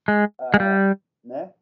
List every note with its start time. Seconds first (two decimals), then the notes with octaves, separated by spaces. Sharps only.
0.08 G#3
0.54 G#3
0.60 G3